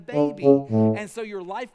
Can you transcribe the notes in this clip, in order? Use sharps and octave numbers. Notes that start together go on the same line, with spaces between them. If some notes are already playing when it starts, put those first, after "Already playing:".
D3
C#3
A2